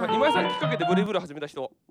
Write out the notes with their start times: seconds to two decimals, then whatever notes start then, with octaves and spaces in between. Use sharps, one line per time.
0.08 A2 A4
0.27 A#4
0.36 F#3 B3 D4
0.45 B4
0.63 D#3 D#5
0.82 F5
0.91 F#3